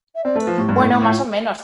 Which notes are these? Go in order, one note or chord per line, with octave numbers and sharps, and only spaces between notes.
E5
C4 D5
A3 B4
F3
A2 G4
G2
A4
A2
A2
A2
F4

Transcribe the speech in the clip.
Bueno, más o menos.